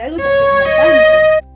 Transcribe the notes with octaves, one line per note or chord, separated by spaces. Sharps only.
C#5
D#5